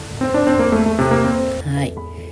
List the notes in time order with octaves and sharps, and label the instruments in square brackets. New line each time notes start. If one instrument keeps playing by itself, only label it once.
[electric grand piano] C4
D4
C4
A#3
A3
A3
C3
A#3
C4